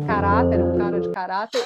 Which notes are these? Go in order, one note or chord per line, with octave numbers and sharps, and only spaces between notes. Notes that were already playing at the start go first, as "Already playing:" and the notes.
Already playing: D3
F2 G4
C4 A4
C5
F3 D4 D5
C5
F3 B4
A4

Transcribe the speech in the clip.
caráter, é um cara de caráter.